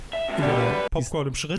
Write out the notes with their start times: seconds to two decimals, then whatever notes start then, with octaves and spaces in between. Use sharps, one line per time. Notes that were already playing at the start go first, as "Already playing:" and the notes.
0.13 E5
0.28 C3 G#3
0.41 D3 F#3 G3
0.58 B4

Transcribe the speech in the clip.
Ich Popcorn im Schritt.